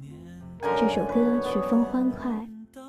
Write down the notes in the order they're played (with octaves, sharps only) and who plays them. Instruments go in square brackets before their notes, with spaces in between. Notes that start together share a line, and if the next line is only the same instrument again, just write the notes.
[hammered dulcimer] F#2 D3 G#5 [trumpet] A#4
[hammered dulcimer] B4 [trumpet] C#5
[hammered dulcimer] B3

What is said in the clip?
这首歌曲风欢快，